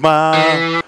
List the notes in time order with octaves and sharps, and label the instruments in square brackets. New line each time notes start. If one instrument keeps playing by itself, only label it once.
[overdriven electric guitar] E3